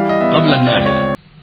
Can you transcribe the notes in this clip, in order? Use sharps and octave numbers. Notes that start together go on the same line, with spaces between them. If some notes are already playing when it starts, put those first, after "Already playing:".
Already playing: E3 G3 F5
D#5
B3 E5
C4 F5
D5
C#2
C#5